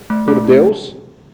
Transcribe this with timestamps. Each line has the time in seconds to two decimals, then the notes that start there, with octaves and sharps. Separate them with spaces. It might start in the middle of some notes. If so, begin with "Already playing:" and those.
0.10 A3
0.28 A3
0.45 E4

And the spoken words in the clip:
por Deus,